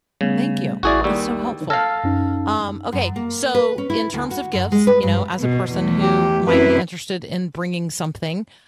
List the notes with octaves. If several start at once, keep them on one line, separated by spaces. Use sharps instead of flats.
C#3 G3 A3 B3
A1 E4 F#4 G#4 D5 E5
D#2 G3 E6
A4 F5 F6 G#6 A#6
F#2 C#4 D#4
F#2
A#3
B4
C#4
E4
D2
F#4
F#2
G#3
B4
G2
B2
E2 A3
G4
F#2 C4 E4 B4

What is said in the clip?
thank you. That's so helpful. Um, okay, so in terms of gifts, you know, as a person who might be interested in bringing something,